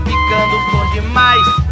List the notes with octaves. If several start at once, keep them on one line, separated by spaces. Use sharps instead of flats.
C6
D#6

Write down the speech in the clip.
ficando bom demais.